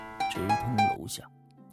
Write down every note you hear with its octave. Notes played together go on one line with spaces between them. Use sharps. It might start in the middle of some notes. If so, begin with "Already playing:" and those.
Already playing: A2
G5
E3 G3
G#5
G5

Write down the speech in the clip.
直通楼下。